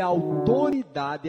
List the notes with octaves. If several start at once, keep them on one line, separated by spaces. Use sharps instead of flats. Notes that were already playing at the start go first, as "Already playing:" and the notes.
D#3 F#4
D3
C#3